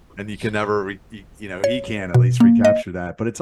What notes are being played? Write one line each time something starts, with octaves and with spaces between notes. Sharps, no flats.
C#5
B2
A#3
D#5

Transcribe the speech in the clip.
and you can never, re- you, know, he can at least recapture that, but it's